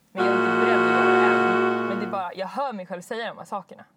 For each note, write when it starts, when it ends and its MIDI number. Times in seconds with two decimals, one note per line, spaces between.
0.18 2.14 46
0.18 2.14 56
0.18 2.14 66